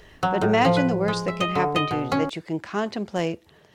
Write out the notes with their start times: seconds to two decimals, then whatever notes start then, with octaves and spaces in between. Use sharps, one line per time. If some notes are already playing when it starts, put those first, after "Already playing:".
0.23 F#3
0.41 A2
0.65 F3
0.76 B4
1.08 G#3
1.28 E5
1.41 D#5
1.55 D3
1.76 D#5
1.91 B2
2.12 C#4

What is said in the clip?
but imagine the worst that can happen to you that you can contemplate